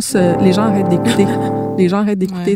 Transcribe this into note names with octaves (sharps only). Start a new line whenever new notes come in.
A2 D3 G3 C4